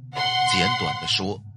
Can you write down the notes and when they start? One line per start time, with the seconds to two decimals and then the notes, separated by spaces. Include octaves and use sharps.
0.15 F#5 C6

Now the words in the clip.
简短的说，